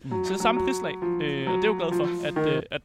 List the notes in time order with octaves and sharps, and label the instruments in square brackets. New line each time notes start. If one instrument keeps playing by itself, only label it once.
[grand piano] F#3
F#3
F#3
F3
F#3
F3
D#3